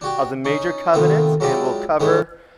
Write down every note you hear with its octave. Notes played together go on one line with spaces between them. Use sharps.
D4 F#4 G4
C#4 D#4
C3 D#3 A3 B3 C4 F4
F#3 G#3 E4 F4 G4 D5
G#2 D#3 G#3 A3 B3 C#4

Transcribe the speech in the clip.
of the major covenants and we'll cover